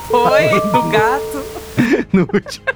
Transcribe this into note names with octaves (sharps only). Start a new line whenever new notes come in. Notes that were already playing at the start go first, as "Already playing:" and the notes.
Already playing: A#5
A4
D#5
D6
A#5
A4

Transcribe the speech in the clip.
Foi, do gato. No último.